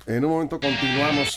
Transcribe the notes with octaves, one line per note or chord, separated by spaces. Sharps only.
E2 A#3
G4
B1 A#2
A4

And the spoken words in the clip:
En un momento continuamos.